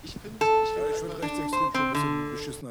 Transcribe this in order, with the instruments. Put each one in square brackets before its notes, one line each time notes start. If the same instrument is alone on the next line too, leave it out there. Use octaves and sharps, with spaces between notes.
[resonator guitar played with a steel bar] A4
D4
C5
C4
D3